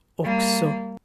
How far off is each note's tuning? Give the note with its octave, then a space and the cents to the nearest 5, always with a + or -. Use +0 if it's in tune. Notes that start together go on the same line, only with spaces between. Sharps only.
G3 +0 A#3 -25